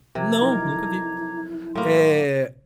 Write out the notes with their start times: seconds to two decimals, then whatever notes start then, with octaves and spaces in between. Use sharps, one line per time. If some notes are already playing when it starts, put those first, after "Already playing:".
0.15 C3 F3 A#4 A#5 D6 G#6
0.42 F#3 D#4 E4 A#4
0.72 A4
1.75 A2 F#3 A#3 C6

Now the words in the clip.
Não, nunca vi. É,